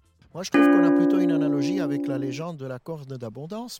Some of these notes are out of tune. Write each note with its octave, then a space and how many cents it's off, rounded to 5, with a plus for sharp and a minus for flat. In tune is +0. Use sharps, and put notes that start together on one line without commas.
D4 -40 F4 +0 C5 -35